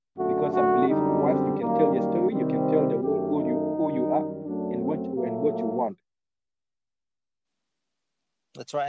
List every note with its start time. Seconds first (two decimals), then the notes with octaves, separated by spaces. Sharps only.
0.16 F#2 D3 A3 F#4
0.52 F#4
0.88 F#2 D3 G3 D#4
1.23 C4
1.59 F#2 D#3 G3 A#3
1.94 A#3
2.30 C3 D#3 G3 C4
3.02 F#2 D#3 A3 G4
3.37 D#4
3.73 F#2 D#3 G3
4.44 F#2 F#3 A3 D4
4.80 C4
5.16 A#2 F#3 A3 A#3
5.51 A#3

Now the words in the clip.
Because i believe once you can tell your story you can tell the world who you who you are and what you, and what you want. That's right.